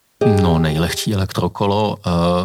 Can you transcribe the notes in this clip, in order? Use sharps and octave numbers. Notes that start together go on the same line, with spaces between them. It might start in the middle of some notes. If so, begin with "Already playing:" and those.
G4 G#4 D#5